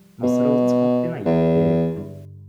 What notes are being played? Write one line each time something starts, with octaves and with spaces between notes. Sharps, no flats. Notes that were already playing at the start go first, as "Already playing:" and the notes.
B2
E2